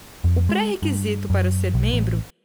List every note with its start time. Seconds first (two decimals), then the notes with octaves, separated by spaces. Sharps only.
0.24 F2
0.49 G#3
0.82 G2
1.30 F#2
1.74 B1
1.93 A1